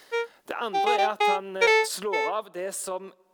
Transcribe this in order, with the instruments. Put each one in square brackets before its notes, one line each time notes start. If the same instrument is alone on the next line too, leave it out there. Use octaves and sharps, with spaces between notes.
[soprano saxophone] A#4
G4
G#4
G4
G#4
A#4
A4
A4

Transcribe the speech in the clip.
Det andre er at han eh, slår av det som,